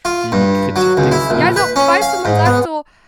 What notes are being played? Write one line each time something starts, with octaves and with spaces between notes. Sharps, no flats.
F4
G2
F#3
C#2
E4
A#1
B4
C#4
F5
G#2
B3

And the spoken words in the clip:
Die Kritikdingsten. Ja, also, weißt du, man sagt so,